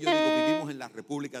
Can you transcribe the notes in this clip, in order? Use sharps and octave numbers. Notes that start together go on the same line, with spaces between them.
F4
D#4